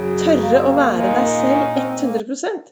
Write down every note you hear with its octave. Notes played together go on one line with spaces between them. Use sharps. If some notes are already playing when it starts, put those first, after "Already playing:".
Already playing: F#2 C#3 F#3
A#3
C4
A#3
A#2 G#3 D#4
C#4
C4
A#3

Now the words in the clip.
Tørre å være deg selv 100